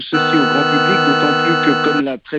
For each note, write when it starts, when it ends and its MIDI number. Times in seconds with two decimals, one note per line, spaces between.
0.13 1.99 51
0.13 1.99 59
0.13 1.99 88
0.13 1.99 90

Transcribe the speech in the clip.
ceci au grand public, d'autant plus que, comme l'a très